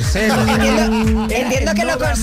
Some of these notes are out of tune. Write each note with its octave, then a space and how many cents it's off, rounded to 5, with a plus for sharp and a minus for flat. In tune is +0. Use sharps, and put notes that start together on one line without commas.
A3 +0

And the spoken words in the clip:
O sea, Entiendo, que lo